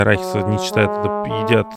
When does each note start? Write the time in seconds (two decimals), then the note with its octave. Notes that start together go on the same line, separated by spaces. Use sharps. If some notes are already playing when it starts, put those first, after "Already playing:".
0.14 F#3
0.71 G#3
1.29 A3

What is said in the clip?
арахиса не читают это, едят